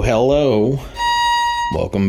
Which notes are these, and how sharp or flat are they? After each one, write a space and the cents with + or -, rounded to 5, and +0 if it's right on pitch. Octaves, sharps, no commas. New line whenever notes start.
A#5 +35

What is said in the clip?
hello. Welcome